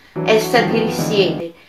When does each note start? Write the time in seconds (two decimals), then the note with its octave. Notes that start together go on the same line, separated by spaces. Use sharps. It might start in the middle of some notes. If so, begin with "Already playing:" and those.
0.16 E3 F#3 D4
0.44 F#4
0.58 D#3 F3
0.71 B3
0.99 D3 E3 G#3